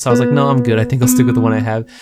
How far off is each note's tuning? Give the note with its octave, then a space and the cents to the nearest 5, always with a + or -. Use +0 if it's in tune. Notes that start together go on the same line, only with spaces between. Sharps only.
B3 -20
B3 +35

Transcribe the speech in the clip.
So I was like, no, I'm good. I think I'll stick with the one I have.